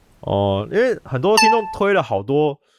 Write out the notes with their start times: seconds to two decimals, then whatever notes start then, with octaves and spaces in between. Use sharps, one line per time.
1.37 A5